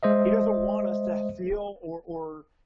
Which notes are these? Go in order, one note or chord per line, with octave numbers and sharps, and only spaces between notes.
G#3 C5 D#5 E5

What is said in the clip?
he doesn't want us to feel or or